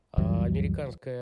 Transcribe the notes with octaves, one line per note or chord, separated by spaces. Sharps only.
C#2 F#2 E3 G3